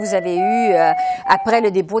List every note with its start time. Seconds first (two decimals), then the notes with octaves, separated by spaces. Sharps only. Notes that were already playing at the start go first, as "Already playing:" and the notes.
Already playing: E5
0.35 F#5
1.23 G5
1.45 A5